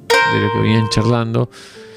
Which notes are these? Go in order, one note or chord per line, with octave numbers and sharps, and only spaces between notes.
A#4 C5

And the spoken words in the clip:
de lo que venían charlando,